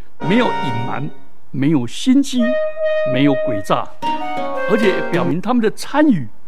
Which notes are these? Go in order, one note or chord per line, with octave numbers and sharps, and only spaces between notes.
C#3 G3 A#4 F#5 A#5
D#5
D#5
D#5
D4 D#4 A#5
F#5
C#4
C5
A#3 G4 E5
F3